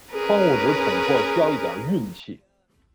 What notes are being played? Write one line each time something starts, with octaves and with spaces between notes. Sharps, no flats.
C#4 G#4 A#4 B4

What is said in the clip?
窗户纸捅破需要一点运气。